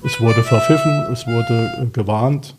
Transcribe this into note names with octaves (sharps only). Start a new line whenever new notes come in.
B4
D5
E5
F5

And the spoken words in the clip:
Es wurde verpfiffen, es wurde äh, gewarnt.